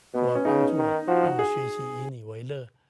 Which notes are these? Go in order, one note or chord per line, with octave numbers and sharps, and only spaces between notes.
B2 B3
B3
C#4
C#3 D#4
D#3
F3 F#4
F#4
G#4